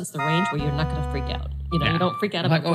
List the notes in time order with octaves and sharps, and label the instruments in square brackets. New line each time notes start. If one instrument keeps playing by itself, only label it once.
[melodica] F5 A#5 D#6
[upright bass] C#2 [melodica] B3
[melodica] D6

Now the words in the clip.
is the range where you're not going to freak out. You know, yeah. you don't freak out like, about 4%.